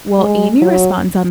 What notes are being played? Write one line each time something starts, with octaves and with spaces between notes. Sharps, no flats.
G#3
F#3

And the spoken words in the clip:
well, Amy responds on